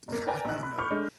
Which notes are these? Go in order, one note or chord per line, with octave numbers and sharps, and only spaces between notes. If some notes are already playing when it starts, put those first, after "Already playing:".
F#1 A#3
A#4 B4 D5 G5 G#5 A#5
A#1 D#4 F#6
B5
B5 C#6 D6 F6 G6
G#3 A3 D4